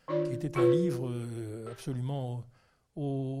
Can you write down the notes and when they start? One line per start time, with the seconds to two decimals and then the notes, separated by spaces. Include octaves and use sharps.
0.08 D#3 D4 F4 C#5 D5
0.55 E4 F4 G4 B4 C#5
1.66 G4